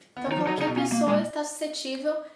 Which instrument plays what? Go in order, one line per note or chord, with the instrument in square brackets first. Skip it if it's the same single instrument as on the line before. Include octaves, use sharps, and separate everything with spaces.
[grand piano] B3
D#3
[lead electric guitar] D#4
[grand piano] F3
[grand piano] F#3 [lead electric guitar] D#4
[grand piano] C#3
[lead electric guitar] D#4
[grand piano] B2
[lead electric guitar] C#4
A#3
[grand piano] A#2 [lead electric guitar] G#3